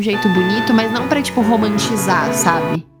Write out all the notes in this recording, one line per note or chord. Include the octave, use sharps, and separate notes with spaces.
B2 A5
A2
G2
F#2 B4
G2 C#5
A2
C#3
B2 B4
C#3
A3
A3
B3 B4
A3
A3